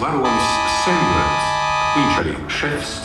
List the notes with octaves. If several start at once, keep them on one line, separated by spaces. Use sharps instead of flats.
D#5 G#5 A5 B5 D6 D#6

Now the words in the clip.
varonis Samuels. Viņš arī šefs